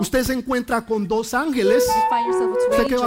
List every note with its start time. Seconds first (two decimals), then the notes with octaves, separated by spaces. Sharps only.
1.65 B4
1.88 A5
2.09 A#5
2.26 F#4
2.53 B4
2.70 C#5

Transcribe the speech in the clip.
Usted se encuentra con dos you ángeles, find yourself with two ¿Usted qué va a